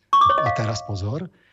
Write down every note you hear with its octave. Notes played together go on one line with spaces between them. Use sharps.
C#6
D6
C#5
D#5
F5